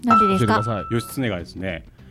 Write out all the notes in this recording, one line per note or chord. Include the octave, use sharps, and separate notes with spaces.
E6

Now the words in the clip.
なんでですか？義経がですね